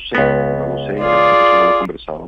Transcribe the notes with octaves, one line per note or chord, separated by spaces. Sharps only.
C#2 B3
F4 G#4 D5